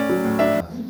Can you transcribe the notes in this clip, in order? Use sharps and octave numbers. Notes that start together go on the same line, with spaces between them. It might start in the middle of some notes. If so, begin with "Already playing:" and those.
Already playing: A2 C#4 D5
F#3
A2
D4 E5